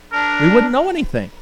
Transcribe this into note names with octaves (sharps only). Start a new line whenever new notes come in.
D4 A#4